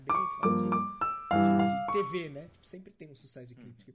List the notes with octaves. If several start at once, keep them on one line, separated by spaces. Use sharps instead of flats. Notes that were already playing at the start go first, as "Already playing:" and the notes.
D6
C#6
G2 F3 A#3 D6
D6
E6
G2 E3 G3 F5
F5
C#6